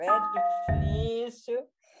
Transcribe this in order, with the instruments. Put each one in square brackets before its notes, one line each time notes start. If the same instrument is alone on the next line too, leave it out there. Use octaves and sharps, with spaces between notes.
[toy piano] D#4 D#6
F5
[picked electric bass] F1 D2 [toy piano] E5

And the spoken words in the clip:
É difícil.